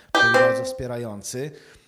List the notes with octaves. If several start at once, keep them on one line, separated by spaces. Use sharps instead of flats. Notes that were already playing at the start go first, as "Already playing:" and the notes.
G4
C4